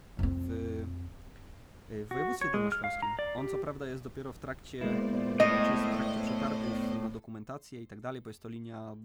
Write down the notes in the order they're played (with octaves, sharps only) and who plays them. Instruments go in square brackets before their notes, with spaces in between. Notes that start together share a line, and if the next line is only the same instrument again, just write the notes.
[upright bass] F2 C4
[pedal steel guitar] F#4
C#5
G#3
F6
F5
A#5
D5
G4
[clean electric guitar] G#3 A#3 E4 [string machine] B3 C5 D5
[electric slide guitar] A2 [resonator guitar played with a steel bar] D#5